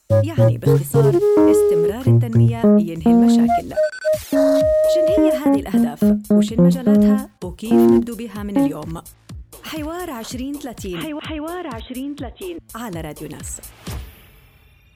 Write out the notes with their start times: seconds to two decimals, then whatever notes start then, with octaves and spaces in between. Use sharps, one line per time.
0.10 G#2 C#5
0.38 A#2 C#5
0.66 C#3 A#4
0.94 C#3 A#4
1.03 G#4
1.12 F4
1.20 G#4
1.37 D#4
2.07 A#2
2.36 A#2
2.64 G#3
3.06 A#3
3.48 F5
3.76 D#5
4.05 D#5
4.33 C#4 D#5
5.18 D#4
5.46 C#4
5.74 A#3
6.02 G#3
6.30 G#3
6.59 F3
6.87 G#3
7.71 A#3 F4
8.56 C#4